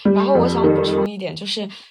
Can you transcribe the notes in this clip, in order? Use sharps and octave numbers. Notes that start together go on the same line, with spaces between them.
G3
F2
D#3